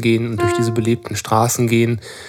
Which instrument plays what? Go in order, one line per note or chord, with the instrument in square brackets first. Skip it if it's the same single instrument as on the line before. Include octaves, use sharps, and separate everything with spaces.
[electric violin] F4